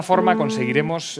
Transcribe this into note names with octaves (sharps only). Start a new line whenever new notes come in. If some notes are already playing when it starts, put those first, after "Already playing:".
A3